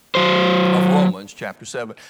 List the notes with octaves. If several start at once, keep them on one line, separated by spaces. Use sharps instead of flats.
F#3 C5